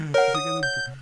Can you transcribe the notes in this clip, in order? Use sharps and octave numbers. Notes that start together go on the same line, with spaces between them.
A#4 C#5 F#5
D#6
G6